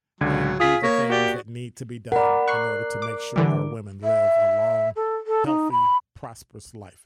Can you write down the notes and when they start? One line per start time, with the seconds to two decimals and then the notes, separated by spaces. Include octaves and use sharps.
0.21 C#2 D3 F#3 G#6
0.60 F4 G#4 D#6 B6
0.83 A#3 C#5 A#6
1.10 F#4 G4 D5
2.12 A#4 D5 F#5 B5
2.48 C#6 F#6 C7
3.02 D6
3.36 D3 E3 G3 D6
4.04 E5
4.96 A4
5.27 A4
5.46 D#4
5.72 B5